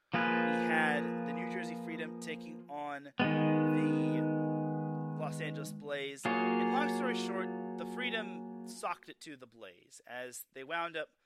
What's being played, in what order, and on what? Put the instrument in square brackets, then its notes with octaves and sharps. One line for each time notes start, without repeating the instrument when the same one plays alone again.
[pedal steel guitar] F3 A#3 F4 G#4 B4
D#3 G#3 B3
F#3 A#3 F4 G#4 C#5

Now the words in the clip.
we had the New Jersey Freedom taking on the Los Angeles Blaze. And long story short, the Freedom socked it to the Blaze as they wound up